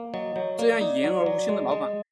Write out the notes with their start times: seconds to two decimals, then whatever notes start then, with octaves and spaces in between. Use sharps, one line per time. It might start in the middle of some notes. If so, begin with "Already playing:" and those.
Already playing: A#3
0.14 F#3 D#5
0.36 F#3 C#5
0.59 A#3 D5
0.81 D#4 D5
1.04 F#3
1.15 D5
1.26 F#3
1.49 G#3 D#5
1.72 G#3 D#5